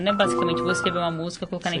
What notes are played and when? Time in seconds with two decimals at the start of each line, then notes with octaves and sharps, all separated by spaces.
0.09 E6
0.23 B2 B3 F4 D6
0.38 C6
0.54 D6
0.69 F6
0.84 E6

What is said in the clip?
Não é basicamente vou escrever uma música, colocar na Sim.